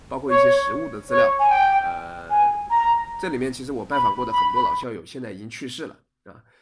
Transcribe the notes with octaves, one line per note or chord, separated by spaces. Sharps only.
C#5
C#5
G#5
G5
G#5
A#5
B5
B5
B5